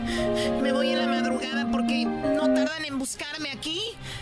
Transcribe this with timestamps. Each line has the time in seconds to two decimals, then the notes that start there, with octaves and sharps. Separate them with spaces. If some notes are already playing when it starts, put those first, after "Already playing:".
Already playing: A#3
0.08 F4
0.18 D#5
0.26 G#4
0.44 A#3 C#5
0.62 A#3 C5
0.80 F4 C#5
0.98 A#3 F5
1.16 D#4
1.34 G4
1.52 A#3
1.70 A#3
1.88 D#4
2.06 G4 G5
2.23 G4 D#5
2.41 C4 D#5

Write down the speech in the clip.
Me voy en la madrugada porque no tardan en buscarme aquí